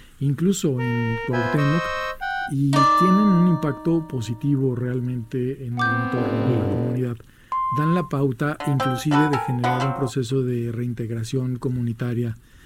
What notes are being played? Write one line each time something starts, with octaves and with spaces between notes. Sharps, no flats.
A#4
B3 F4 C5 E5 G#5
C5 D#5 C#6 E6
F#5 G5
D#4 D5
B3 C4 F#5 D6 G6
F#1
C6
D3
C4 G5
D4 F#4 A4 B4
A4 A#4 G5 G#5
D3 F3 B3 F#5
F3 F#3 C4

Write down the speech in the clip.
incluso en Cuauhtémoc, y tienen un impacto positivo realmente en el entorno, en la comunidad. Dan la pauta inclusive de generar un proceso de reintegración comunitaria